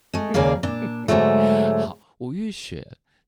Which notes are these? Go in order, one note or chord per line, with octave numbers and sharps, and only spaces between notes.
G#3 A3
D#2 C#3 A#3 G#4 D5 F5
A#2 D4
G#2 D3 F#3 G#3 A3